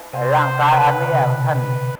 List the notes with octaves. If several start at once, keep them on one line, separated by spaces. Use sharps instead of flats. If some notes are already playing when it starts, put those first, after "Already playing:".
C3 C5
C#3 B4
D3
C3
B2
B4